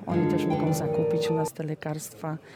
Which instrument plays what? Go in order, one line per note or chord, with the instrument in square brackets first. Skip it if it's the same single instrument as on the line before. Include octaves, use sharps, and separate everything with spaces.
[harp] F#2 [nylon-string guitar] D3 G#3 F4
[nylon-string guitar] D3 B4 G5
[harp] A1 D#3 [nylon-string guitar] D5
[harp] A#5 D#7
D5 A5 D#6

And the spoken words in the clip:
Oni też mogą zakupić u nas te lekarstwa.